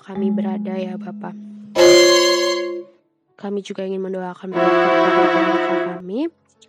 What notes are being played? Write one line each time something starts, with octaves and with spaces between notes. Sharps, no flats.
G#3
F4 C5 C#5 D#5 C6
F3 E4 F#4